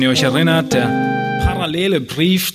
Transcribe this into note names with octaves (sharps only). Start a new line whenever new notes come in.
D#3 C4
C3 G#3 A#3 G5